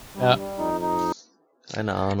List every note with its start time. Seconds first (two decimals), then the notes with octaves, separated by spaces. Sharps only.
0.15 G2 G3
0.37 G3
0.58 F2 D#4
0.81 D#4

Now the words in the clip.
Ja. Keine Es Ahnung.